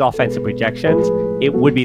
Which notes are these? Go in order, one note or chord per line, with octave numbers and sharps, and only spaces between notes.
A4
B2 G#3 G#4 B4
A2 F3 G#3 G#4 B4
B2 F#3 F#4 A4